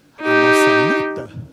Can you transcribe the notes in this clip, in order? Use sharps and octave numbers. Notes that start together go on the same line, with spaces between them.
D#4 G4